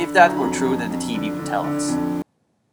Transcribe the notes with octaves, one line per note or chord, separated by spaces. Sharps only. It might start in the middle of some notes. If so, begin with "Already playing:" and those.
Already playing: D3 B5
F#3
A#5
B5
F2 A#5
F2 A#5
F2
D3
D3
D3
F2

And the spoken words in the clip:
if that were true, then the TV would tell us.